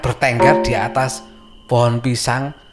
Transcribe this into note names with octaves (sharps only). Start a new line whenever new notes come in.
A3 F4 G4 C#5 A#5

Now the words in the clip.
bertengger di atas pohon pisang